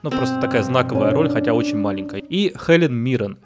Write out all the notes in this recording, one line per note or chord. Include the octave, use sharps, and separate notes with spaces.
G2 B2 F3 C4
C#4 D4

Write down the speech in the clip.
Ну, просто такая знаковая роль, хотя очень маленькая. И Хелен Миррен.